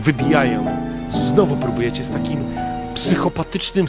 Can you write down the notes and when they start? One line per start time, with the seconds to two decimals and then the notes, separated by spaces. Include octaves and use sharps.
0.19 C#3 E3 B3 F#5
0.33 G5
0.46 F#5
0.66 E5 G5
1.14 D3 G3 B3 D4 F#5 A5
1.62 E5 G5
2.09 A2 E3 B3 D4
2.57 F#5
3.05 C#3 F#3 C#4 E4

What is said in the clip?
wybijają ją. Znowu próbujecie z takim psychopatycznym